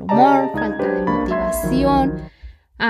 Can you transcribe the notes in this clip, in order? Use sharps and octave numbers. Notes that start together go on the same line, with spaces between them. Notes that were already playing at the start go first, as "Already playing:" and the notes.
C#3 G4 D5 D#5 A5 A#5
C#2 D#4 D#5 G#6
D4 G4 B4 C5
C#2 A#3 D4 B5 C#6 A6
E5 C6 G#6
D#3 F3 F#3